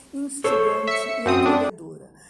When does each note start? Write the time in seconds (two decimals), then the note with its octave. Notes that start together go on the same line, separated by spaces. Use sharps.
0.44 A4 C5 C#5
0.87 E5 C#7
1.26 F#2 C4 D#6
1.46 D4